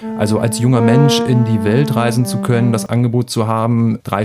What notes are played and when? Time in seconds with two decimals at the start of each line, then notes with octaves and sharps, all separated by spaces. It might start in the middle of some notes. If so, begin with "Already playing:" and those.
Already playing: A3
0.73 A#3
1.32 A3
2.21 G3
2.51 G3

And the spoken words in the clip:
Also als junger Mensch in die Welt reisen zu können, das Angebot zu haben, drei